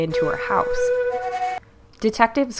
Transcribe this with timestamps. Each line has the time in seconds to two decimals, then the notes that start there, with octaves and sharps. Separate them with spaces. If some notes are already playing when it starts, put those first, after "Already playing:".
0.11 B4
1.11 F#5
1.21 F#5
1.32 F#5
1.42 F#5